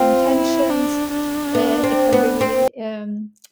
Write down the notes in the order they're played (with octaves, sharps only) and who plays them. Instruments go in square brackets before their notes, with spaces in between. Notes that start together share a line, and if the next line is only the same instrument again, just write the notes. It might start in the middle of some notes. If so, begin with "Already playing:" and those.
Already playing: [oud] C4 [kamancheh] F4
[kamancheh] E4
D4
D4
[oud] B3
C4
B3
C4